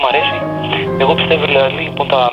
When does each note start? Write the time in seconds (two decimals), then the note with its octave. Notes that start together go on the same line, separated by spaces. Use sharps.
0.10 G#1 G#5
0.21 G2 C#5
0.31 D#5
0.41 D#3 C#5
0.56 G#1
0.71 F1 G4
0.86 F2 C5
1.01 C3
1.17 F1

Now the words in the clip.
μου αρέσει, εγώ πιστεύω δηλαδή λοιπόν τα